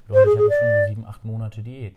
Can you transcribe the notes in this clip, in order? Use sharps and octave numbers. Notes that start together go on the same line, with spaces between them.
C5
G#4
G#4
D5